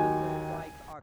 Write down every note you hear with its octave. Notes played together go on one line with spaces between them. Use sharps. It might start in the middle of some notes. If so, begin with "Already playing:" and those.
Already playing: D#2 D#3 F#3 G#5